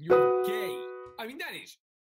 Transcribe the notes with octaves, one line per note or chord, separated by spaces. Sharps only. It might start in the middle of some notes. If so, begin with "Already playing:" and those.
F#4 B4 D#6